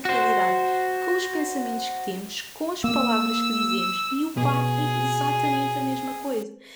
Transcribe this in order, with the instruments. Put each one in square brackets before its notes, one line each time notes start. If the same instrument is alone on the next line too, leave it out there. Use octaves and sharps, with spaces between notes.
[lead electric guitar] F#4 C5
[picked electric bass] A#3 [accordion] E6
[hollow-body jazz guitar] B2 [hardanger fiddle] G#4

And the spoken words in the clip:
realidade com os pensamentos que temos, com as palavras que dizemos e o parto é exatamente a mesma coisa.